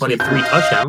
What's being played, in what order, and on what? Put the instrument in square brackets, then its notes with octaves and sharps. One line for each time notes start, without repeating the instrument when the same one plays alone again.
[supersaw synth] D#5 F5 [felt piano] G6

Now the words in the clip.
But he he had three touchdowns.